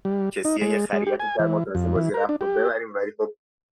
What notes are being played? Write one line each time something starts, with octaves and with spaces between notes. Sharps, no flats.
G3
D#4
G#3
G#3
G4
G#5
E3
F2
E3
A#4
D4
G4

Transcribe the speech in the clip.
کسی یه خریتی کرد ما بازی رفت رو ببریم ولی خب